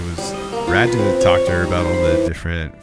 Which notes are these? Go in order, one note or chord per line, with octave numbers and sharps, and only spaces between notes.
G3
D#5
A#3
F4
B4
C4
C#5
G3
D#4
C5
B5
E3